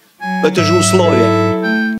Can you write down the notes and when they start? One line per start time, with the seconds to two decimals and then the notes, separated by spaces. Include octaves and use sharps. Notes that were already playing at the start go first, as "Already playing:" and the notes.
0.21 F#3 G#5
0.58 G#2 E5
1.03 E4 A4 E5
1.63 A3 G5